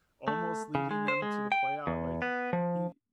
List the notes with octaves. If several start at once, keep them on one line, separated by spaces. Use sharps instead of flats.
A3
C#3
G#3
C5
G#3
G5
E2
B3
F3